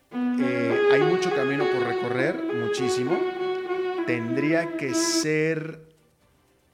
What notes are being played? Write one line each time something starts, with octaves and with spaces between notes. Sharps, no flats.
B3
C#4
G#4
F#4
G#4
F#4
F#4
E4
G#4
F#4
F#4
F#4
F#4
E4
E4